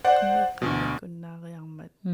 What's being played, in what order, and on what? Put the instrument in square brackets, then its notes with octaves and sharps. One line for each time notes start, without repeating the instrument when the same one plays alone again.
[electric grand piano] C5 D5 F#5
D2 B2